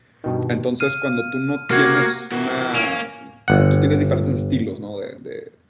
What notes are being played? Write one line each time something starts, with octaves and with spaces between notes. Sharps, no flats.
G2 B2 D#3
F5 F6 D#7
C3 A#3 F#4 F6 G#6
E4 F#4 A#4 B4
A#3 C#4
G1 F#5